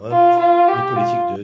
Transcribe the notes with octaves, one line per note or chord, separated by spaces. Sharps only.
F4
F4
G4
F4